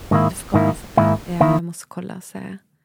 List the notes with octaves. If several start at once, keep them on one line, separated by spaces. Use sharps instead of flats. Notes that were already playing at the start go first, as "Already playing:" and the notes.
G#2 D#3 A#3 E4
G#2 D#3 A#3 E4
G#2 D#3 A#3 E4
D#3 A#3 E4